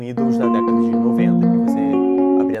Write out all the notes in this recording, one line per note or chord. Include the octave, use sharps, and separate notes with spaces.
A#3
F4
A#3
A#3
F3
A#3
C#4
F#4
C#4